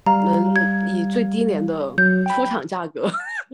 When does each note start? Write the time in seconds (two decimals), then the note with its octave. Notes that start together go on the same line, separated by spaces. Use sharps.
0.06 G3 F5 A#5
0.56 G#6
1.98 F#3 G6
2.26 G5 B5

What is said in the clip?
能以最低廉的出厂价格